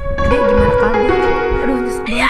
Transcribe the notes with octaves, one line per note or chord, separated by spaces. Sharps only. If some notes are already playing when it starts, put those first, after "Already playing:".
Already playing: C#5
C#5
B4
A#4
B4
A#4
G#4
F#4
A#4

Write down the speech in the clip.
Dek gimana kabar? Aduh nyesek banget.